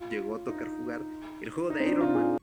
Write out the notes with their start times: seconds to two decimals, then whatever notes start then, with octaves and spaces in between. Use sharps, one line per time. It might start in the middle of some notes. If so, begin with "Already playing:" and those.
Already playing: F4
0.49 D#4
1.70 D#4
1.80 C4
1.85 D4
2.01 F4
2.15 G#4